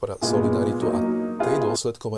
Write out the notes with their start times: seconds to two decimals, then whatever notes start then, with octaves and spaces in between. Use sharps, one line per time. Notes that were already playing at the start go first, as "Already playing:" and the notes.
0.21 A#2 G#3 B3 F4 G#4
0.81 F#3 A#3 D#4
1.39 B3 F4 G#4 B4